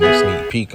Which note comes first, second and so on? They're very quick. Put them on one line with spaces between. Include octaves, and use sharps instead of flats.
G#4 B3 E5